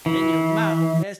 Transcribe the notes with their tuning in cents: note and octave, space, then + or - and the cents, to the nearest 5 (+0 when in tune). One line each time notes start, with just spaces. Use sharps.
E3 -30